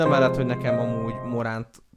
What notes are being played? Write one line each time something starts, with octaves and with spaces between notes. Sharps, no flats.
C3 F3 G#3 C5
D#5